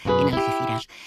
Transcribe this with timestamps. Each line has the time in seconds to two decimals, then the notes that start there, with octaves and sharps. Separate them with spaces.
0.05 F#2 B2 F#4 G#4 B4
0.33 E4 G4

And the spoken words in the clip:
en Algeciras.